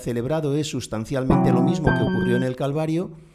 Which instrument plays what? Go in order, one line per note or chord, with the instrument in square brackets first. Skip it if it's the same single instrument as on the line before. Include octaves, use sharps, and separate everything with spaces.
[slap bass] C3 E3 [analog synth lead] F#3
[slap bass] C3 E3 F3 [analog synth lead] G6
[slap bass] F#3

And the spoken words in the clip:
celebrado es sustancialmente lo mismo que ocurrió en el Calvario,